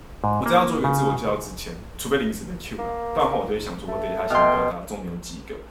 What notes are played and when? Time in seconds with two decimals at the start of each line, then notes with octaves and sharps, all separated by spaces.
0.24 G#2
0.46 A#3
0.84 C#3
2.78 A#3
3.88 A3
4.30 B2 G5 C6 F6